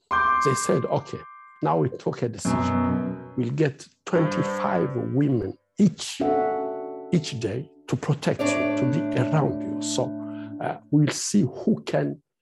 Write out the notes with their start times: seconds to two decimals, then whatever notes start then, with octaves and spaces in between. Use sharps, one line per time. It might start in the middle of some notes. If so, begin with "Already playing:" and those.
0.11 C6 D6 G6
2.45 F#2 B2
4.15 G2 C5
6.20 C#4 D4 F#4 A4 E5 F#5
8.39 A2 D4 C#5 D5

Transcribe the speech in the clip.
they said, okay, now we took a decision. We'll get 25 women each, each day to protect you, to be around you. So uh, we'll see who can